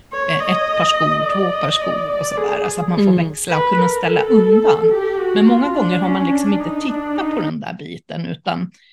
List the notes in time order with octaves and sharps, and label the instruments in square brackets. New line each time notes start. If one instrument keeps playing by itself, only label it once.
[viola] C#5
D#5
D5
D#5
D5
D5
G#4
B4
A#4
A4
G4
F#4
F4
D4
C#4
D4
D#4
D4
D#4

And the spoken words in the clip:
Eh, ett par skor, två par skor och så där. Alltså att man får mm. växla och kunna ställa undan. Men många gånger har man liksom inte tittat på den där biten, utan